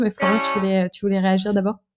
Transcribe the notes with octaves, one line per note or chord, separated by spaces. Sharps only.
A2 G3 A3 C#4